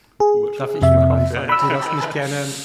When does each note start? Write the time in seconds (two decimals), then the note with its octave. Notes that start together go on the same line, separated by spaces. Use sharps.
0.20 G#4
0.82 F2 C3 E5
1.49 B5 E6